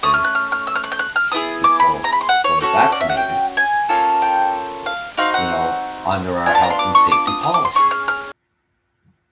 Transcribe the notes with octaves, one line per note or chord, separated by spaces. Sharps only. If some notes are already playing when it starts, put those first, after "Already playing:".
A3 C#4 D#6
F6
F#6
F6
F6
E6
F6
F#6
G6
F#6
F6
B3 E4 G#4 D#6
D6
B5
A#5
B5
C6
F#5
C#5
C#4 F#4 A4
D5
E5
F#5
G5
G#5
A#3 C#4 F4 A4
G5
F5
C4 D#4 F#4 F5
F#5
B3 D4 F4 G#5
A5
A#5
C6
D6
C#6
D6
D#6
D#6
D6
C6
C#4 F4 G#4 C#6
F6
F6